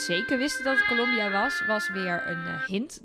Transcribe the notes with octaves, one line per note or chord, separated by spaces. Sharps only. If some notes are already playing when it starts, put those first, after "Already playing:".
Already playing: C5
G#4
F4
C4